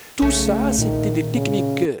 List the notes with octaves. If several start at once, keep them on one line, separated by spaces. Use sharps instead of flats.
B1 C#3 A3 C#4
A#2 D#3
C#3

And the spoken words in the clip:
tout ça, c'était des techniques